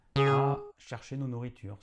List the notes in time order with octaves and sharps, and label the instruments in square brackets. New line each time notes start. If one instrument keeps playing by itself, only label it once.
[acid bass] C#3 [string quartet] G#4